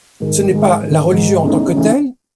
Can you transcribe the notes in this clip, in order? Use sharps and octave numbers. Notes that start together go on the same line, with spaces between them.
G#2 D#3 G#3
G#2 D#3 G#3
G#2 D#3 G#3
G#2 D#3 G#3
E2 C#3 E3 A3 D#4
C#3 E3 A3 D#4